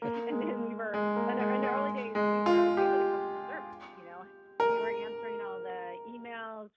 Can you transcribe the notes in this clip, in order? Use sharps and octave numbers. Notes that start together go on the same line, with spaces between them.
A#3
G#3
G#3
A#3
G#3
G#3
G#3
F4
G4
A#4